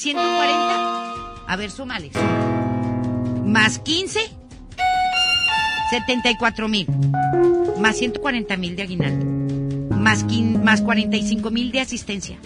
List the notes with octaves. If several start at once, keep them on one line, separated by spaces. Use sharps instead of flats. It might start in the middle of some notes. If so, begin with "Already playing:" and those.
A#3 F4 D#6
G#2 B2 E4
F#5
F6
A5
C#3
F#5
F4
G#4
C#3
G#2
G#3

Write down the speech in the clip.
140. A ver, súmale, súmale. Más 15, 74 mil. Más 140 mil de aguinaldo. Más, más 45 mil de asistencia